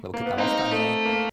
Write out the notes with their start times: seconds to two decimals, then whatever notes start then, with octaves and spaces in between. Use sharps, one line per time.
0.14 A#3
0.26 B3
0.37 A#3 C4 D#4
0.71 A3
1.06 A#3